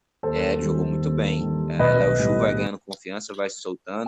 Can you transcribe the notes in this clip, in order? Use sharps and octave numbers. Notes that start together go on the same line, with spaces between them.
D#2 A4 C5
D#3 G3
D#2
D#3 G3
B1 B4 D#5
A2 G3 B3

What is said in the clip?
É, ele jogou muito bem. É, Léo Chu vai ganhando confiança, vai se soltando.